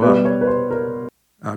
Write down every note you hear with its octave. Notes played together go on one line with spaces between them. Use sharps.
B2 G3 B4
C#5
B4
C5
A#4